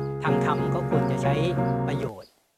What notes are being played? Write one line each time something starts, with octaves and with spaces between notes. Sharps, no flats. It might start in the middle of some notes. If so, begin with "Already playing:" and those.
Already playing: C#2 G#4
C3 F#3 A#3 G#4
C#2 G#4
C3 F#3 A#3
C#2 C#5
C3 F#3 A#3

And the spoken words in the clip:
ทางธรรมก็ควรจะใช้ประโยชน์